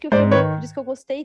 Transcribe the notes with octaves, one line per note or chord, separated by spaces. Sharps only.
G#2 C5 D5
D#3 B4 C#5